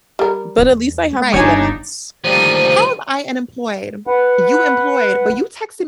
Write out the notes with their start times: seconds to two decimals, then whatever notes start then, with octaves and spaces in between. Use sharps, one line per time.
0.19 G3 A#4
0.58 E2
1.34 G1 D4 D#4 C#5 G#5
2.24 D2 D#3 F3 G3 A#3 C5 D#7
4.07 B4 F#5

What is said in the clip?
but at least I have my limits. How am I unemployed? You employed, but you texted